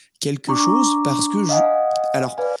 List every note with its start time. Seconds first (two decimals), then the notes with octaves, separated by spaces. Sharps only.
0.47 D4 A#5 C#6 D6
1.49 D#5 F5 F#5 G#5
2.38 B4 D5 F5 G#5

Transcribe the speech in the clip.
quelque chose parce que alors,